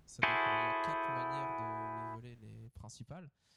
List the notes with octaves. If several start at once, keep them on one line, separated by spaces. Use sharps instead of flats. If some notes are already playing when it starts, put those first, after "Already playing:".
E4 F#4 G#4 A4 C5